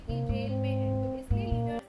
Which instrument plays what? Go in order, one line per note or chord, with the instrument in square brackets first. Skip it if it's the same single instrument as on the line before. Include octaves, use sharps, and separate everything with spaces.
[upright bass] C3 [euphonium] A#3
[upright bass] G#2
[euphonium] C4
[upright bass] G#2 [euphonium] A#3
[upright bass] A#2